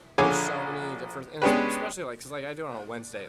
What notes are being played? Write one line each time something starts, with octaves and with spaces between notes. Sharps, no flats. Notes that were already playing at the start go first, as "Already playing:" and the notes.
A#1 D3 G#4 C#5 G#5 D6
G#3 B3 C#4 D4 G4 B4